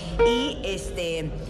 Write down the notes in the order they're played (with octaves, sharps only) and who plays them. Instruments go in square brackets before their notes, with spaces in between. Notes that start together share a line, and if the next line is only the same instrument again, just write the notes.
[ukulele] A#4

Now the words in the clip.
Y este,